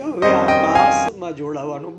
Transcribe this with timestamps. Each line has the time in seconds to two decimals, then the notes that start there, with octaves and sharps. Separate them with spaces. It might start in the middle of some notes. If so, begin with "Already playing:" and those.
0.22 F2 D#3 G3 C#4 C5 D#5
0.48 D#5 G5
0.75 F5 G#5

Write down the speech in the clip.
હવે આ રાસમાં જોડાવાનું.